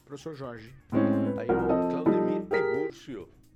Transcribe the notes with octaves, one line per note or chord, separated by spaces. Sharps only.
A2 G#3 C4 C#4
B4
C2 F3 F#4 A#4
F3 C4 A4 D#5
F3 G3 D#4 A4
G4 G#4 A#4 B6